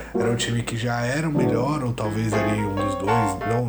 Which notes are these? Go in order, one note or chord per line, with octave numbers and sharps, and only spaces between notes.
G3 A#3 F4 F#4
D3 E3 F#3 G#3 B3 D4
E3
F3 A3 C4 E4 G#4
A#4
C4 C#5
A#4 C#5 F5 F#5 A5 C6
A3 F5